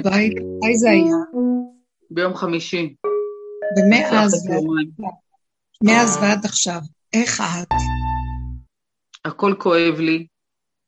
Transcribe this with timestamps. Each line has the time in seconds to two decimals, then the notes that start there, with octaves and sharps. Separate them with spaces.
0.22 F#2
0.88 E4
1.34 B3
3.04 G#4
3.62 D#5
3.77 D#5
3.99 D#5
5.87 D3 G3 F4 G4
7.71 B1 A5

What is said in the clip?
בבית, מתי זה היה? ביום חמישי. ומאז ועד, מאז ועד עכשיו, איך את? הכל כואב לי,